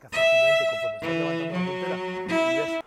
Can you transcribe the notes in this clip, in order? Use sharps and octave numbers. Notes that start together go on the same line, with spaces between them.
E5
E3
F#3
E4